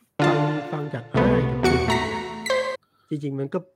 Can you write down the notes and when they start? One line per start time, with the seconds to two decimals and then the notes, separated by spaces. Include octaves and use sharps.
0.19 D3 F4 A5
1.14 C2 A3 B3
1.63 E2 F#4 C#6 C#7
1.88 A3 A#5 B6
2.46 C5 B6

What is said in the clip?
ฟังฟังจากอ้ายกับจึงเนี่ยนะจริง ๆ มันก็